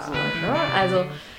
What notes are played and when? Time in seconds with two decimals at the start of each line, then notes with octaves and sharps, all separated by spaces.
0.13 D3 B4
0.34 E3
0.48 C3
0.54 D3 D5
0.68 C3
0.82 C3
0.95 D3